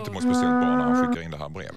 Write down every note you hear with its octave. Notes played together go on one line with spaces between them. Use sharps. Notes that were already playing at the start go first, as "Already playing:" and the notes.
B3